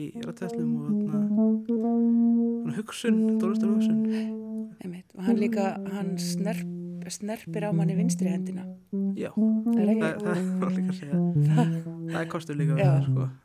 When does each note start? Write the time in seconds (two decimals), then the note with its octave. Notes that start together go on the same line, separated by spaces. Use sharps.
0.15 A#3
0.42 A#3
0.88 G#3
1.13 G#3
1.30 G#3
1.37 A3
1.69 A#3
1.76 A3
1.84 A#3
3.07 A3
5.27 A#3
5.35 A3
5.43 A#3
5.51 A3
5.76 G3
6.00 F3
7.47 E3
7.71 E3
7.95 F3
8.20 F#3
8.93 G3
9.37 G#3
9.41 A3
9.66 A#3
9.79 G#3
9.90 A3
10.15 G#3
10.35 F3
10.39 F#3
11.12 F3
11.35 D3
11.48 D#3
11.61 E3
11.86 E3
12.59 D#3
12.83 C#3
13.07 C3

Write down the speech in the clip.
í rættvæslum og þarna svona hugsun, dólustar hugsun Einmitt. Og hann líka, hann snerp, snerpir á manni vinstri hendina. já, Er ekki? það, það var líka að segja það er kostur líka Já. það sko